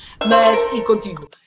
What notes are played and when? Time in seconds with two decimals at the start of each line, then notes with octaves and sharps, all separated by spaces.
0.21 E5
0.32 C5
0.42 A4
0.53 A#4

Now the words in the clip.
mas. e contigo.